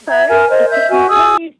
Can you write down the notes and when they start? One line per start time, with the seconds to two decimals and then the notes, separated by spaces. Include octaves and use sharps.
0.08 E5 A#5 G#6
0.28 A#4 G#5
0.49 C5 D#5
0.70 E5 G6
0.89 F#4 G#5
1.09 G#4 G#5 D#6 E6